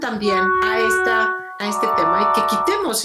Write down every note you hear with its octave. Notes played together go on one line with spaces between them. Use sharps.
F#4
F#4 D5 E5 A5 A#5